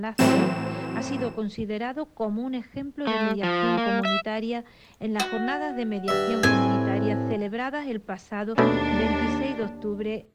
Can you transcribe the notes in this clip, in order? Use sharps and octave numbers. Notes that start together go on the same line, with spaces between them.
A2 E3 F#3 C4 E7
A3
F3
A#3
E5
F#4
G2 E5
A2 C4 G#5
D#2 B2 A3 C#4 D4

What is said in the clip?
Lázaro ha sido considerado como un ejemplo de mediación comunitaria en las jornadas de mediación comunitaria celebradas el pasado 26 de octubre